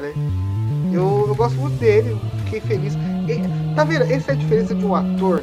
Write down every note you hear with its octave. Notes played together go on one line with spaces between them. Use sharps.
D3
F#2
G2
A2
D3
F#3
D#3
C3
C3
C3
A2
A2
A2
G2
A#2
D3
D#3
F#3
D#3
F#3
D#3
D3
D#3
F#3
F#3